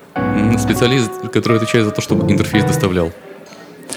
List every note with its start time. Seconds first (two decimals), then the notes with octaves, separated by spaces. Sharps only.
0.16 B1 G#2 B3 C#4 C#5 F#5
0.76 F#4
1.46 D#5 D6
2.09 F#2 A2 D3 F3
2.53 C2 D#3 B4 F#5 A6 A#6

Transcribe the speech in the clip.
Специалист, который отвечает за то, чтобы интерфейс доставлял.